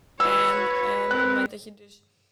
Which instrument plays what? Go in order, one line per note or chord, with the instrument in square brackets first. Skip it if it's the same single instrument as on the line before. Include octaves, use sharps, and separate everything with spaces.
[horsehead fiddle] F#4 C#5 [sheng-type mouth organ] B4 [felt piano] E6
[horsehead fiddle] C4 A#4 [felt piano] F#6